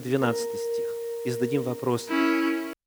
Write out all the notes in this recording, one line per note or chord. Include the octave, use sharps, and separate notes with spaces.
A#4
C#4 E4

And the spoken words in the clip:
12 стих и зададим вопрос,